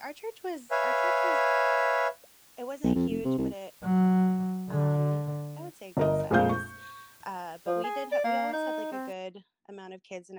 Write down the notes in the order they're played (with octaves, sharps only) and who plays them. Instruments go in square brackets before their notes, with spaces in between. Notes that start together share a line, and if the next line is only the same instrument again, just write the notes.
[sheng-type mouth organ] B4 C#5 E5 F5 G#5
[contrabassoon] B1
F2
F1
C3
C2
[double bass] F#3
D3
[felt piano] G1 A#4 D#5
A#1 F2 A#2 G#3 F5 G6
C#6
[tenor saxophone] F3
G#4
D5
A#3
D#4
C4